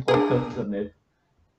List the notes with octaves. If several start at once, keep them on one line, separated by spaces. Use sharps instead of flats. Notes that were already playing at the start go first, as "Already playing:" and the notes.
D4 G#4 A#4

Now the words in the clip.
Podcast ist er nett.